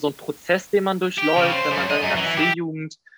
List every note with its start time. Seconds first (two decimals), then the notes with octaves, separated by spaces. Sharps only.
1.18 G4
1.37 C#3
1.53 C5
1.72 F#2
1.90 D#5
2.02 F#2
2.17 E3
2.37 G4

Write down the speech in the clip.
so ein Prozess, den man durchläuft, wenn man dann in der C-Jugend